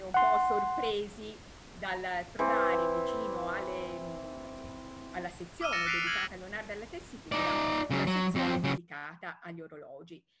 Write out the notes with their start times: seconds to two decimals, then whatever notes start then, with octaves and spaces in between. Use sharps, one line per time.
0.14 F#5 C6
2.39 E3 C4
5.61 D6 E6 F6 D#7 G7
5.72 E6 A6 A#6 C#7 E7
5.86 F#6 B6 C7 D7 D#7 F7
6.07 F6 G#6 F#7
7.32 D#4 D5
7.90 C#3 F#3
8.07 F#3
8.35 F2 C4
8.64 C#3 F#3